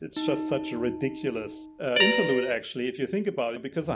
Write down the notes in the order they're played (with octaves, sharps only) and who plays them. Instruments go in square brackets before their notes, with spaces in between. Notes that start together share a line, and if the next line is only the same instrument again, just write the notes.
[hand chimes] D#4
[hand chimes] B4 [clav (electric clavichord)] D5 A#5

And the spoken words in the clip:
It's just such a ridiculous uh, interlude, actually, if you think about it, because a